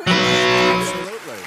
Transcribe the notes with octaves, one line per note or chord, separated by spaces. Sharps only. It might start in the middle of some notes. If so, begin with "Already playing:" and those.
F#3 B4